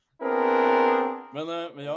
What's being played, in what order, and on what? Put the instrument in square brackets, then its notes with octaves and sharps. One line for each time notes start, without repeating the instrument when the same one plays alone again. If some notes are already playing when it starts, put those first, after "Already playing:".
[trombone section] B3 C4 D4 E4 G#4 A#4